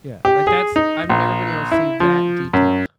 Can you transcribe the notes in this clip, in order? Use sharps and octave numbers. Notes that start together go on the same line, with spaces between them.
G4
G#4
D#4
A#1
E4
F3
F#2